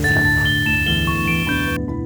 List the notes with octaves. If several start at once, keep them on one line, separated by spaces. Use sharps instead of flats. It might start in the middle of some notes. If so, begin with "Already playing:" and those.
A6
A6
G7
E7
G7
C#6
D7
G6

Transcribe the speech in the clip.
Franco.